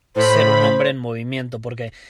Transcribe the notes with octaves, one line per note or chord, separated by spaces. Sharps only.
A2 C5 B5